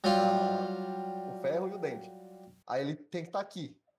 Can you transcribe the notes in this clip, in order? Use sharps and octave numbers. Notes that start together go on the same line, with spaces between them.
F#3 G3 F4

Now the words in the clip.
A, o ferro e o dente. Aí ele tem que estar aqui.